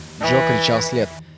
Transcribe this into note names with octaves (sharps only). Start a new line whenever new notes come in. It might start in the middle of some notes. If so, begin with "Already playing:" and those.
E3